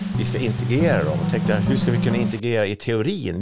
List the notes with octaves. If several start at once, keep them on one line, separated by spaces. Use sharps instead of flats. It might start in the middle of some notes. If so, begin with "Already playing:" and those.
Already playing: F#3 G#3
B2
B2
B2
A2 F3 G3
E3 F#3
A2 D3 E3
D#3 F3
A2 E3 F#3
A2 F3 G3
A#2 F#3 G#3
F3 G3
A#2
F3 G3
A#2 F#3 G#3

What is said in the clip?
vi ska integrera dem. Jag tänkte, hur ska vi kunna integrera i teorin?